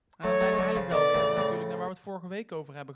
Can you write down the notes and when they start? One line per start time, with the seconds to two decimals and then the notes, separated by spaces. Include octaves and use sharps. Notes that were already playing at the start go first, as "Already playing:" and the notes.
0.24 F#3 A3 C#5
0.40 F#3 A3
0.53 G#3
0.58 D3 F#3
0.76 C#3 F3
0.92 B2 D3 D5
1.15 A2 C#3
1.37 A2 C#3